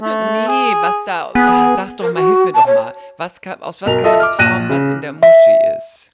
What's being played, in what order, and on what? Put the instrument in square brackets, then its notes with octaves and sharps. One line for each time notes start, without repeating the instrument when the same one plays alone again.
[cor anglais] A3
G#4
[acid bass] B3 [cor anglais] G#4
[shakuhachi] A#4
F#4
A5
C#5
[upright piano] B1 A#4 F7
F4 A4 D#5 E5
D6 F6
A#1 F#6 A#6 D#7 E7
C#3
[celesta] E5